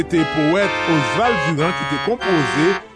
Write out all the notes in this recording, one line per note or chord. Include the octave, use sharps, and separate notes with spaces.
G#4 E5
D#4 F4 A4 C5 D6
G#4 C5 C#5
C#3 C#6
F#3 F4 G4 G6